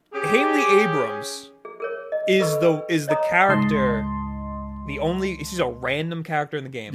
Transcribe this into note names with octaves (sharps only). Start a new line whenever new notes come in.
C#4 G4 G#4
G#4
G#4 A#4 C#5
D#5
A4 B4 D#5 B5 C#6 E6
B4 G5
C#5 D#5 A#5 B5 D#6
C#2 G#2 D#5 A5 C6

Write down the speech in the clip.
Hainly Abrams is the is the character, the only she's a random character in the game.